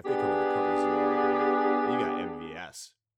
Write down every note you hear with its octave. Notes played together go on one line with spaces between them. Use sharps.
B3 D4 G4 G#4